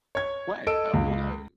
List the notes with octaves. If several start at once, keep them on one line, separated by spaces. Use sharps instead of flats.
C#5 G#6
A4 D#5 E6 D7
C#2